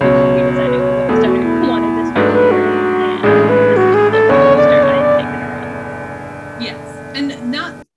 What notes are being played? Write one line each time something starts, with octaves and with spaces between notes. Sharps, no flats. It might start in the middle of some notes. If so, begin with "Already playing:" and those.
C#2 B2 F#3 C#5
C#5
B4
C#5
E2 B2 A3 A4
F#4
E4
G#2 F#3 A3 D4 B4
B4
F#4
A1 A2 G#3 D4 G#4
B4
F#4
G#4
A4
F#1 E2 D3 C#5
D5
C#5
D5